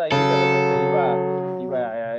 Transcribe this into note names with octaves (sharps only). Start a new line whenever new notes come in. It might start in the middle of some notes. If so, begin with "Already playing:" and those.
C#3 F#3 A4